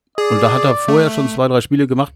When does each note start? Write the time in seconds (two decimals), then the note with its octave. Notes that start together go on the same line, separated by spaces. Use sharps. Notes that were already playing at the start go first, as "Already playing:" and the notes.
0.18 G#4 D5
0.88 A3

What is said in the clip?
und da hat er vorher schon zwei, drei Spiele gemacht.